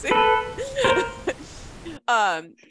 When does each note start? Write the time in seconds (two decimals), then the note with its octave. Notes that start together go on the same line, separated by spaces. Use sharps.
0.11 A4 B4
0.84 A#4 C5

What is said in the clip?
um